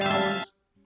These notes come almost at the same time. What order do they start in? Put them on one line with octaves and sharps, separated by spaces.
F5 E5 A5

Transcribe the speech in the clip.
hours,